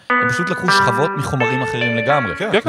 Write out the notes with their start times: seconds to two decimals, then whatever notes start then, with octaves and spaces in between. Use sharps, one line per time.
0.10 B3
0.68 G3
1.40 A4
1.81 D5
2.10 C#4